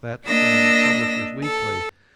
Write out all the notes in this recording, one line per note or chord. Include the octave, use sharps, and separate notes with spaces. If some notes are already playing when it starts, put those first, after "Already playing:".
A#3 D4 D#5 E6 A#6
A4